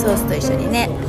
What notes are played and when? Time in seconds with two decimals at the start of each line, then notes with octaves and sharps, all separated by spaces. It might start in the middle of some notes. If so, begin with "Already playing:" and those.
Already playing: A#3
0.43 C4